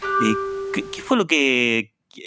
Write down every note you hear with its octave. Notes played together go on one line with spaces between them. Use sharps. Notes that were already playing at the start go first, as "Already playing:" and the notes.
G4 D6 F#6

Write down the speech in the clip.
eh, ¿qué, fue lo que,